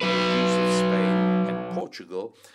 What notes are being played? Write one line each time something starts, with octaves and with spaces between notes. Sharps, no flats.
F#3 B4